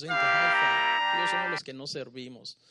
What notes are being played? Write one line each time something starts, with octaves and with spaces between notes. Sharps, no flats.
G3 A#3 E4 G4 F5
A#5
G3 D4 G4